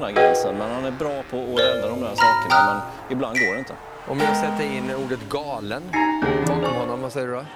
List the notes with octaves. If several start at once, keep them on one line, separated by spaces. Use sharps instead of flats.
F#4 G#4 B4 D#5 F#5 G5
A#4 C5 D5
A#5 B5 F6 A#6
G5 A#5 D#6 F6 F#6
A#6 B6 D7
G#3 B3 A#4 G5
D#4 G#5 A#5 A#6 C#7
D#2 D3 C#4 G#4
E2 D4
D4 C5 G#5 C#6